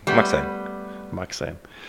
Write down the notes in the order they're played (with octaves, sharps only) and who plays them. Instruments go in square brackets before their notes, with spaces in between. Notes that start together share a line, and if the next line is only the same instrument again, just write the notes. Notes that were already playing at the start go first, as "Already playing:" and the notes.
[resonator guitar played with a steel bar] G3 A3 B3